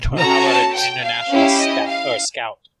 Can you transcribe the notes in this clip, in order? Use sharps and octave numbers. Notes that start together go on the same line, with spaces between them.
C#4 F#4 A4 A#5
A5
G5
F5
C#4 E4 G4
D#5
F5